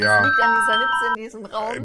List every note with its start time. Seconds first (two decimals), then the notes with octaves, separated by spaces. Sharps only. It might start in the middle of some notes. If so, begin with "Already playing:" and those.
0.02 G6
0.24 E6
0.42 A#5
0.56 E6
0.73 G7
0.92 B5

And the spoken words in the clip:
Ja. Es liegt an dieser Hitze in diesem Raum.